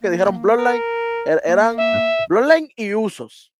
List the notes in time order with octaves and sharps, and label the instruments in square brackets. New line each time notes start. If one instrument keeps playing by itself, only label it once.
[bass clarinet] A#3
A#4
A#3
[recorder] E5